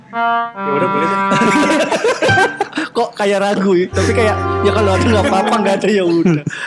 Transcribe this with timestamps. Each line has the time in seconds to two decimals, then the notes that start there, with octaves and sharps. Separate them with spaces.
0.14 A#3
0.57 G3
2.28 G5
3.93 F#2 F4 G4
5.19 A3 G#5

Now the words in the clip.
ya udah boleh deh. Kok kayak ragu ya? Tapi kayak ya kalau ada nggak apa-apa nggak ada ya udah.